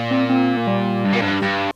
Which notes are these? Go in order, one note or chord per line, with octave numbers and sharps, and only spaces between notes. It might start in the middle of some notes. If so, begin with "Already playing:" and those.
Already playing: A#2
C4
C4
A#3
G3
G2
A#2
G2
G2